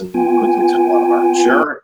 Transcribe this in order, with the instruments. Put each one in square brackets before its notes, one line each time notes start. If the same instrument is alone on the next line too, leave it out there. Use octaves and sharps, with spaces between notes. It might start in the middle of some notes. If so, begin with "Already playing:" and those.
[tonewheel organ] B3 F4 G5 G#5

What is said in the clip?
And we quickly took a lot of market share.